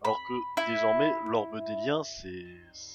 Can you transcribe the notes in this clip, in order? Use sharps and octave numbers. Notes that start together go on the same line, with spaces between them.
B5
E4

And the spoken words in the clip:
Alors que désormais l'orbe des liens c'est